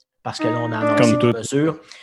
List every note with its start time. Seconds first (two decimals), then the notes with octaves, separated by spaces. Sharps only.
0.39 D#4
0.81 D4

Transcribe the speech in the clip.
parce que là, on a annoncé des mesures